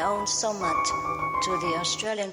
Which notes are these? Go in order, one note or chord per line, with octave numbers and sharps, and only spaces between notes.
B5
B5
C#6
D6
C#6
C#6
D6
C#6
C6
D6
C#6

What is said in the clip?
owe so much to the Australian